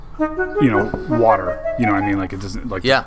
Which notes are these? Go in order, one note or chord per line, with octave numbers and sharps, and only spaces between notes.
D#4
F#4
G#4
F#4
D#4
C#5
D#5
E5
F#5
G#5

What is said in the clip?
you know, water. You know what I mean? Like it doesn't like Yeah.